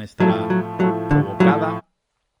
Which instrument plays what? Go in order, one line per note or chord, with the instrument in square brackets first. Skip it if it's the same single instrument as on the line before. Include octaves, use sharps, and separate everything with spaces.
[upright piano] A2 F3 A3 [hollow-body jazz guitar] F#3
[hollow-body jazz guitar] F#3
[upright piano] A2 F3 A3 [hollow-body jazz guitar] F#3
[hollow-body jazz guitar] D3
[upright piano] A2 F3 A3 [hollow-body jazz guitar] F#3